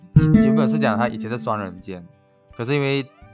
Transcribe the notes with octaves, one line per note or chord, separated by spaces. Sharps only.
D#3
A3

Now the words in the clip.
以原本是讲他以前是双人间，可是因为